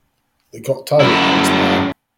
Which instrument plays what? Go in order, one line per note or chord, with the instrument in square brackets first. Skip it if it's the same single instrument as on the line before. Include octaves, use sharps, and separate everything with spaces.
[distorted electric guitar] F#2 E4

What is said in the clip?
They got Tohu Harris back.